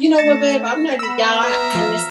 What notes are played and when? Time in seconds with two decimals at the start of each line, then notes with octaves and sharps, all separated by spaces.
0.18 A3 A6 A#6 C#7 E7
0.99 B3 B5 E6
1.43 B4 E5 A#5 F6
1.75 F3 F4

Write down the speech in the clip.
you know what, babe? I'm not y'all, and this